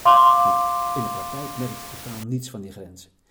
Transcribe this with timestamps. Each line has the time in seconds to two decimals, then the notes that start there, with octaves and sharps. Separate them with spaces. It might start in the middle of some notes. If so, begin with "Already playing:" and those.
0.05 F5 C6 D6